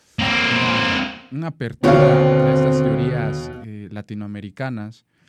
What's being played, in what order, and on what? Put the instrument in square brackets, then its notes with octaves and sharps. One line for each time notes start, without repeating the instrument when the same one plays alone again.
[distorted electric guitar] A#3 C4
[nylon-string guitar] D#2 C#5 G5 [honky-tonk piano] B2 F#4 F5 [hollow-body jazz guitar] D3 [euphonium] C4